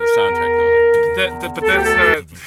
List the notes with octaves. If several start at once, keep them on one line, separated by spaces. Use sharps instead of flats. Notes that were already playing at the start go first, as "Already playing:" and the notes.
Already playing: A#4
E2
E2
E2
D2 A4
G4
A4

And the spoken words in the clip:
the soundtrack though, like That, that but that's not